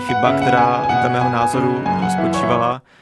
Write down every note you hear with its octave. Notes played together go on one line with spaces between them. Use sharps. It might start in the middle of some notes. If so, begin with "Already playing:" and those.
Already playing: B3 B4
F#5
C#3 E5
F#5
B3 G#5
G#5
B2 F#5
B3 G#5
G#5
C#3
F#2 G#5
F#5
E3 E5
C#5
E5
C#5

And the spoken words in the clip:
chyba, která dle mého názoru spočívala,